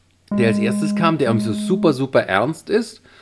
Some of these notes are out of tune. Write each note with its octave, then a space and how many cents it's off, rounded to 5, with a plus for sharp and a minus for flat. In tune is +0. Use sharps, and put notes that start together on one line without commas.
G#3 -15
G#3 +15